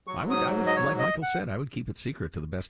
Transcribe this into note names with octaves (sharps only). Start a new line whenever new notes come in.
G#2 F#3 C#6
D#6
D#5
C#5
D#5
F#5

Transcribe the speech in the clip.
I would, I would, like Michael said, I would keep it secret to the best